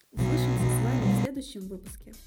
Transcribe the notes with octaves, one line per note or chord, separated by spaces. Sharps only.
B1 B2 F#3
B1 B2 F#3
B2 G3